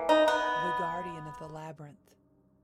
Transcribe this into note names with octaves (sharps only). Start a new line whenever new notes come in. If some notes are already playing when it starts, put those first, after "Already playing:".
Already playing: E3 A#3
D#4
B3